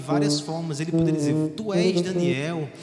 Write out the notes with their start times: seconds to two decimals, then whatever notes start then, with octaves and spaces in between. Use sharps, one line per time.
0.10 D3
0.92 E3
1.06 D#3
1.19 D3
1.32 D#3
1.74 F3
1.84 F#3
1.95 F3
2.15 F3